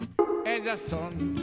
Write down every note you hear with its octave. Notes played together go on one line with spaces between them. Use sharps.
F4 G#4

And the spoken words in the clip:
Ellas son